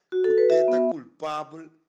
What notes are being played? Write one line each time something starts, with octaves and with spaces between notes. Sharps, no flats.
F#4
A4
F#4
B4
F#4 E5
B3